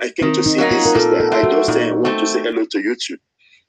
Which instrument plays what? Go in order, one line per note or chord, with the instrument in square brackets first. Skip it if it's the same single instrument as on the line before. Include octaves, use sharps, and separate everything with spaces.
[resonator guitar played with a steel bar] D#3 [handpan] C4
[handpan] D#4
[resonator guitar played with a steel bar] F#3 A#3 D#4
[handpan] F4
A#4
[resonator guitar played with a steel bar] A#2 [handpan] A4
[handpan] A4
[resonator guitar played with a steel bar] A3 C4
[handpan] F#4
[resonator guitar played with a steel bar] A#2 [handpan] D#4
[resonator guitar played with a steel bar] A3 C4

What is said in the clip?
I came to see this sister. I just uh, want to say hello to you too.